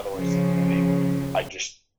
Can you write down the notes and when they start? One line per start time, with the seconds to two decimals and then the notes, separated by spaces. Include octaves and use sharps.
0.14 C#3 F3